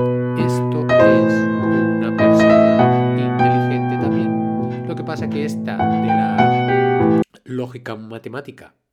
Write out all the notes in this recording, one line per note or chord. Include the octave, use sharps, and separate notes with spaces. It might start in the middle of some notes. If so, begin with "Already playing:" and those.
Already playing: B2 B4
B2
D#5
A2 E3 C5
A2 E3
A2 E3 D#5
D#5
E5
B2 F#5
B2 G5
A2 E3
B2
A2
E3
A2 E3 F#5
G5
B2 F#5
G4
A2 E3